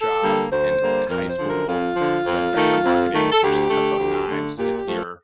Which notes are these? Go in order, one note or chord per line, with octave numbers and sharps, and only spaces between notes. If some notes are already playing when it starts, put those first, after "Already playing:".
Already playing: A4
D3 G3 A#3
D2 C5
D3 G3 A#3
F2 A#4
C5
D3 F3
A#4
F2 F4
D3 F3
F2
D#3 A3
F2
D#3 A3
A4
D2 G4
D3 A3
D2
D3 A3
A#2 G4
G4
F3 A3